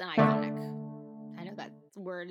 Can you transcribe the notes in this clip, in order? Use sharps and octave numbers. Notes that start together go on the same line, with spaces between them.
D3 A3